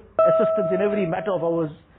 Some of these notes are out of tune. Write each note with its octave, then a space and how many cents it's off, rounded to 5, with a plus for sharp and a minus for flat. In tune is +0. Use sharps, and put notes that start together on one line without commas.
E5 -35 E6 +0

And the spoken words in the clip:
assistance in every matter of ours.